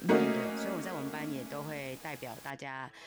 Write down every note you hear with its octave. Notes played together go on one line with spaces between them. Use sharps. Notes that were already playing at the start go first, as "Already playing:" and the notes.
A3 A#3 C#4 F#4 A#4 D#5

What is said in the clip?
对对对，所以我在我们班也都会代表大家，